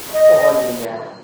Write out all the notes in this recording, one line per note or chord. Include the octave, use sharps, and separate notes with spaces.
D#5